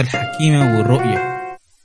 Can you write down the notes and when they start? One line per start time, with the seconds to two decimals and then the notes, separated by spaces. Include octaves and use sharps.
0.14 F5
0.61 F4
0.99 F#4
1.16 C5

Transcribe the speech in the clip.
الحكيمة والرؤية.